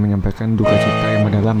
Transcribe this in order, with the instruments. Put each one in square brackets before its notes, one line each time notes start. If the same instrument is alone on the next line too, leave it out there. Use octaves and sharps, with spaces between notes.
[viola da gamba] A2 E3 [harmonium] D#5